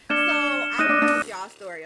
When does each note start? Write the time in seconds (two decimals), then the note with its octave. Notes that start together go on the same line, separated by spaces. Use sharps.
0.09 D4 F6 G#6 C#7 E7 G7
0.78 D#4 D#6 F#6 A#6 D#7
0.89 D4
1.02 D4